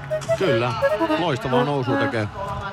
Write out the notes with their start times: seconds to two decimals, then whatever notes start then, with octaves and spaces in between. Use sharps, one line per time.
0.10 D#5
0.28 E5
0.43 D#5
0.46 C#5
0.82 C#5
0.90 D#5
0.99 E4
1.08 D#4
1.51 B3
1.87 C#4